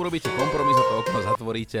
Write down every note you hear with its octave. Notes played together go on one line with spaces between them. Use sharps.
F#3
C5
A#4
C5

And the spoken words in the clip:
urobíte kompromis a to okno zatvoríte,